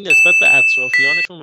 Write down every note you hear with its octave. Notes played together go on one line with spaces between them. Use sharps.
E7
E7
B6